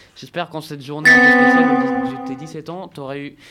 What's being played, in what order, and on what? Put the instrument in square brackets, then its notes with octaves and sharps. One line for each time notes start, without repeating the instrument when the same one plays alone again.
[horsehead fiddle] B3 C4 [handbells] A6 B6 C#7